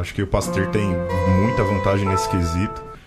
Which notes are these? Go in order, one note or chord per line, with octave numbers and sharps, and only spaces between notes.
F3 C5 C#6
G2 B4
A4 E5